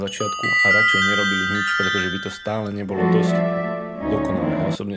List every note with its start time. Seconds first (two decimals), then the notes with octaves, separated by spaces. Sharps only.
0.07 F#7
0.20 D#6
0.43 B6
0.59 B6
0.71 F6
0.88 G7
1.02 G6
1.24 G6
1.55 A6
1.68 F6
1.83 G6
2.91 F3 G3 A3 D4 F#4 A4
3.28 D5 E5
3.61 A3
3.98 D2 C#4 D#4 C#5
4.36 D#3 E3 A#3 C4 D4 E4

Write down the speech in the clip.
začiatku a radšej nerobili nič, pretože by to stále nebolo dosť dokonalé. Ja osobne